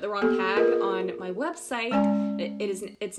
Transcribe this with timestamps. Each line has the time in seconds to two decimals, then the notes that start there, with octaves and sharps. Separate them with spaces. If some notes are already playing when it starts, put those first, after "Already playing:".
0.21 A#3 B3 G4 A4
0.56 F4 G#4 A#4 B4 D#5
1.91 G#3 C#4 D5 G#5